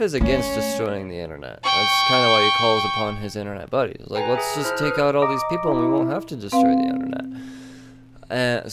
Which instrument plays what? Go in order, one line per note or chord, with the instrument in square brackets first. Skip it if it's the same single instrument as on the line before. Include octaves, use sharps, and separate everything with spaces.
[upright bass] A3 [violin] C#4
[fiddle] G5 C#6
[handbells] B4 G5 G#5 A#5
G#4 E5
E4 C5 A5 F6
B4 D#6 F6
[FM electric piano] D#5 A#5 D6
[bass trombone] E4
[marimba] C4 B4 F5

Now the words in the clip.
is against destroying the internet. That's kind of why he calls upon his internet buddies. Like, let's just take out all these people and we won't have to destroy the internet. And